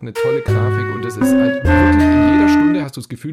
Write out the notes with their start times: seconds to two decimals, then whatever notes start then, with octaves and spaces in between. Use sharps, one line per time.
0.16 A#4
0.48 G#2 F#4
1.21 C4 C#5
1.65 E2 D4 C5
1.99 D#5